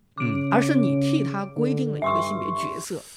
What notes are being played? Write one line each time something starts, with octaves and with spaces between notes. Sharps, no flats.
C#3 D6 D7
D3
G2 E5 C6 C#6